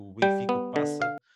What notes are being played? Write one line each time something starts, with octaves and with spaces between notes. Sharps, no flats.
G3 G5
B3
D3
F5